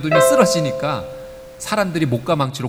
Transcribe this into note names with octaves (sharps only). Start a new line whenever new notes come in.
C5 E5